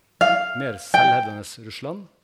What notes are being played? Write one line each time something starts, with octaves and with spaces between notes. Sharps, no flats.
F5
G5